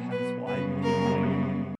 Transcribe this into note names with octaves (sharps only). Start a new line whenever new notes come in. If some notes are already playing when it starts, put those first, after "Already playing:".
Already playing: B2 F#3 B3
B4
F#2 C#3 G3 B3 B4
A#4